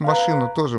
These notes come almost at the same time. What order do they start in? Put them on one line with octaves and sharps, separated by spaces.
F5 B4 A#5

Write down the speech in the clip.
машина тоже.